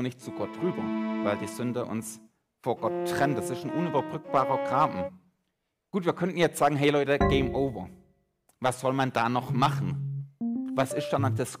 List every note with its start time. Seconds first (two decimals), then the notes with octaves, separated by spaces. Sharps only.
0.21 A3 E4
2.80 F3
3.65 D#4
4.28 C#4
7.20 G1 D2 G3 F4 C#5 B6
9.49 C#3
10.41 A#3
10.56 C4
10.91 D5
11.18 A2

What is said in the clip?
nicht zu Gott rüber, weil die Sünde uns vor Gott trennt. Das ist ein unüberbrückbarer Graben. Gut, wir könnten jetzt sagen, hey Leute, Game Over. Was soll man da noch machen? Was ist dann das